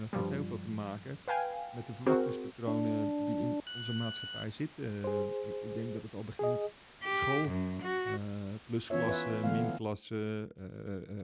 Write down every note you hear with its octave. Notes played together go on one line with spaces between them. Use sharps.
G2 F3 G3
B4 F5 G5 G#5
C4 F#4 G#4 A#4 C5
D4
F#6
G#4 C5
G#4 D#5
G4
F#2
F#4
E3 B3 C#4 F4 C#5 E5
B4 E5
D3 E3 A3 B3 F5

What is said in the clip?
dat heeft heel veel te maken met de verwachtingspatronen die in onze maatschappij zitten. Ik, ik denk dat het al begint op school. Plusklassen, minklassen.